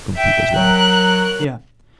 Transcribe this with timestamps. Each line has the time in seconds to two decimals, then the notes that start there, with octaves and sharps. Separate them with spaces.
0.16 E5 G5
0.56 F#3 A#4 F#6